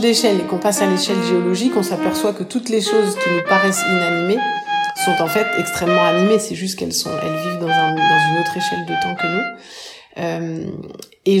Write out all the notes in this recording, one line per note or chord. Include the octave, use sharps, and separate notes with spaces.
D#4
D4
A#3
F4
D#4
G#4
C5
D5
F5
G#5
G#5
G5
F5
D#5
D#5
G5
G#5
G#5
G5
F5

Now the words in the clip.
d'échelle et qu'on passe à l'échelle géologique, on s'aperçoit que toutes les choses qui nous paraissent inanimées, sont en fait extrêmement animées. C'est juste qu'elles sont, elles vivent dans, un, dans une autre échelle de temps que nous. Euh, et